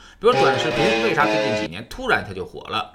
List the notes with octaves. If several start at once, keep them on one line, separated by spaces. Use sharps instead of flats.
C3
A#2
A#2
A2
G#2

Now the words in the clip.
比如短视频，为啥最近几年突然它就火了？